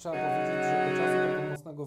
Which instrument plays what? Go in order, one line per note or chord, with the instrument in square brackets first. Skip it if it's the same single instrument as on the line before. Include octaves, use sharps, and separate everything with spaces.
[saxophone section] C#3 F#3 D#4 F#4 F#5